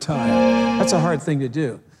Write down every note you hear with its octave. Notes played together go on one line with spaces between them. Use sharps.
C2 A#2 A#3 C5 D5 G#5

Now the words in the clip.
time. Yeah. That's a hard thing to do.